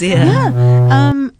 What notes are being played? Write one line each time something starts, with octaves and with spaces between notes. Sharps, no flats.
C3
B2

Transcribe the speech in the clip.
yeah. yeah. Um,